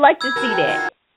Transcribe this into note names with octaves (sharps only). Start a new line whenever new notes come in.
B5 E6 G#6
F#4 A#4 A5
G5
D#4 F4 F#5